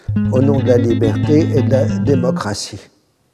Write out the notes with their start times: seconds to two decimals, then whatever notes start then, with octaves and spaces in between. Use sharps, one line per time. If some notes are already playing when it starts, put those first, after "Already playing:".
0.08 G#2
0.16 G#3
0.25 G#2
0.36 G#3
0.41 G#2 A3
0.54 A#3
0.58 G#2 B3
0.66 C4
0.74 G#2 C#4
0.90 G#2 C4
1.03 G#2 C#4
1.15 C4
1.23 G#2 B3
1.40 G#2 C4
1.56 G#2 B3
1.72 G#2 A3
1.89 G#2 G3
2.05 G#2 E3
2.13 F3